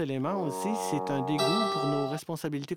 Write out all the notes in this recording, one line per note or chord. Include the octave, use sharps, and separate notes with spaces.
F#2
G4 E5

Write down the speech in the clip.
élément aussi, c'est un dégoût pour nos responsabilités